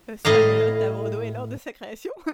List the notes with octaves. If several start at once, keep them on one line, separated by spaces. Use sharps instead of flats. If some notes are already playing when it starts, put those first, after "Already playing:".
A2 D#5 F5 A#5